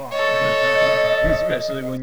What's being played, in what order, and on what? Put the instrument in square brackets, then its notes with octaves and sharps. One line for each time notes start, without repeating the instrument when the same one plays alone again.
[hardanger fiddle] A4 C#5 [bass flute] D#5